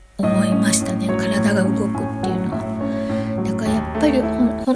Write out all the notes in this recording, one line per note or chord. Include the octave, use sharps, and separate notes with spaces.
A2 D#5
C#4
A2
F#3 C#5
A2
C#4
A2 G#5
F#3 F#5
A2 E5
C#4 C#5
A2
F#3
D#2
A3
E4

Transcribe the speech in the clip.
思いましたね体が動くっていうのは。だからやっぱり本